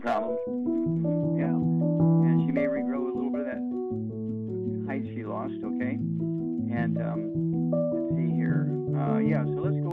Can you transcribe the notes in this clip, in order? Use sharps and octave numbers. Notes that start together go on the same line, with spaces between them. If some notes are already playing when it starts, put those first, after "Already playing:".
E5
B4
B3
E4
E3
D4
E3
B3
E3
D4
E3
B3
B3
D5
B3
F#4
B3
D5
B3
F#4
A2
A3
A2
F#3
A2
A3
A2
F#3
E4
B3
A2
E3
E4
B3
A2
E3
D5
E4
E3
B3
D5
E4
E3
B3
D3
F#4
D3
A3
D3
F#4
D3